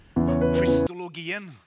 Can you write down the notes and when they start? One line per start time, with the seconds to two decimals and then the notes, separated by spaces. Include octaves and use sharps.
0.16 E2 C#3 E3
0.28 C#5
0.41 B4
0.55 B4
0.68 C#3 E3